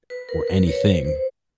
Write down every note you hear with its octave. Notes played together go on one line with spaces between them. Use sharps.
B4
A#4
A#4
B4
C#5
C5
C5
C5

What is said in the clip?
or anything.